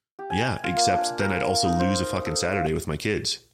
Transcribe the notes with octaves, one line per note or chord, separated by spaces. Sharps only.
G4
G#5
F4
A#3
D4
A#4
D#4
C5
A4
F5